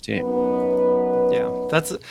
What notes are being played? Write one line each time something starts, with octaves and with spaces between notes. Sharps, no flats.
F#2 B3 D#4 B4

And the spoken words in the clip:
team. Yeah, that's